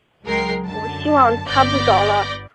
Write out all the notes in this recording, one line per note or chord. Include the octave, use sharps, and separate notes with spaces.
C#2 F#3 G#3 A#4 G5 C7
F#2 D3 A5
G1 B3 D5 G6 A#6